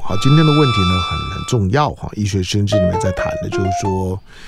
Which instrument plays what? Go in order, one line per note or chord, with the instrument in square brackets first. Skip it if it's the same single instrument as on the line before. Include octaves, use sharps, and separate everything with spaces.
[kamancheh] D6 E6
[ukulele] D#5
A4
C#5
D#5
F4
F5
A5